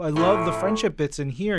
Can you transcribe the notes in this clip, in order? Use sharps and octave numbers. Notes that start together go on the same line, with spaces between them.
F2 A2 C3 E4 C#5